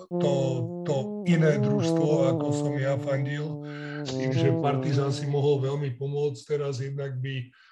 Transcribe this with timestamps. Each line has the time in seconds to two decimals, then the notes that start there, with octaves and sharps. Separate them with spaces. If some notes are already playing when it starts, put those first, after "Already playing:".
0.11 F3
0.39 E3
0.67 F3
0.96 G#3
1.24 F3
1.53 G#3
1.81 E3
2.08 E3
2.38 D3
2.80 D3
4.06 C3
4.35 E3
4.63 C3
4.91 D3
5.33 D3